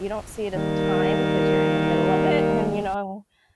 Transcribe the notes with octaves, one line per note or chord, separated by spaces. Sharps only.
D#3 G3 A#3